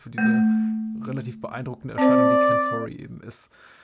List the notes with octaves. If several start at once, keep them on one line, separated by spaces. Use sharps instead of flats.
A3
C4 C5 D5